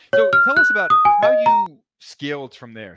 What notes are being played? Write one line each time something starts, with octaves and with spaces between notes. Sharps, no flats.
C#5
F6
F#6
D#6
G#5
D#5
A#5